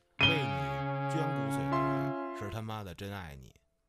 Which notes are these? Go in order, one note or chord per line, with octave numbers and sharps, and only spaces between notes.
C#3 C#4 D#7 G7
F4 E5 C6